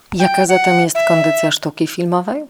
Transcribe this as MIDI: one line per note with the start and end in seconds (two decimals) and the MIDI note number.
0.19 0.44 79
0.49 0.83 78
0.95 1.48 76